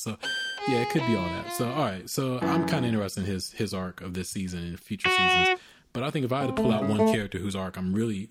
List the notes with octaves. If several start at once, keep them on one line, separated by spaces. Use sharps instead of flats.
G6
G#4
E4
F4
F#2 E3
F#4
C4
A3
B2
C#3
A3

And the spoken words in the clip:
So yeah, it could be all that. So all right, so I'm kind of interested in his his arc of this season and future seasons. But I think if I had to pull out one character whose arc I'm really